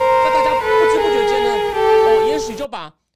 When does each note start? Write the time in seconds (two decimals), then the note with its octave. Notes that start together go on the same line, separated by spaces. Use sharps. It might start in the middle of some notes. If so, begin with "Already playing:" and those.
Already playing: A#4 C5
0.62 A4 B4
0.99 G#4 A#4
1.74 G4 A4